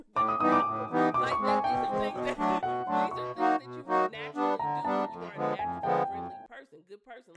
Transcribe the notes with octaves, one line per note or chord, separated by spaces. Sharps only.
A2 D6
D#6
E3 G3 B3 D#4 D#6
D6
A2
E3 G3 B3 D#4
B2 D6
C#6
G#3 C4
G#5
B2 G5
G#3 C4
B2
F#3 A3 D4
B2 F#5
F#3 A3 D4 C6
B2 C#6
F#3 A#3 D#4 F#4
B2
F#3 A#3 D#4 F#4
D3
G3 B3 D4
D3 A#5
G3 B3 D4 A5
F2
D3 F3 G#3 B3
F2 G#5
D3 F3 G#3 B3 G5
F2